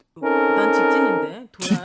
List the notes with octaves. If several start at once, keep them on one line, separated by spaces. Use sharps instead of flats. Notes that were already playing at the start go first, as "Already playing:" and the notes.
C4 C#4 D#4 A4 A#4